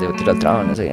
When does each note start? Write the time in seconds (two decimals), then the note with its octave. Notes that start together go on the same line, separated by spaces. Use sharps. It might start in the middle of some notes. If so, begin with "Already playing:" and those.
Already playing: F#3
0.14 A3
0.50 G3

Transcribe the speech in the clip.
dejó tirado el trabajo, no sé.